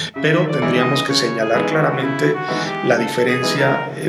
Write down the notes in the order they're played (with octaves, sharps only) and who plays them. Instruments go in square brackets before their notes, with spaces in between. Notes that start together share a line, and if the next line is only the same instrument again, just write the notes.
[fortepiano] C#3 [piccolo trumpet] E5
[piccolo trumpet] D5
[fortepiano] E3 G#3 B3 D#4
[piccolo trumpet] D#5
[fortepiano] C#3 [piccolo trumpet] C#5
[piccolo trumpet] G#4
[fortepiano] E3 G#3 B3 D#4
[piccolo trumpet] F#4
[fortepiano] C#3 [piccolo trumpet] E4
[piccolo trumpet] F#4
[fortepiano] E3 G#3 B3 D#4
[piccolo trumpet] G4
[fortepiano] C#3 [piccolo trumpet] A4
[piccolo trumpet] G#4
[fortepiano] E3 G#3 B3 D#4
[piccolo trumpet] A#4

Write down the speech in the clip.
pero tendríamos que señalar claramente la diferencia eh,